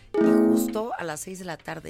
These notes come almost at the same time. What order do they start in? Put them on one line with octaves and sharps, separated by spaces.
G#4 E4 A3 C#4 B3